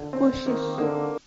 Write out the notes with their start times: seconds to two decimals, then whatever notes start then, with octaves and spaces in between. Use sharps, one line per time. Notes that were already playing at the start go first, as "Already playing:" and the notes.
Already playing: D3
0.13 C4
0.46 D#3 A#3
0.77 D3 A#3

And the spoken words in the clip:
کوشش۔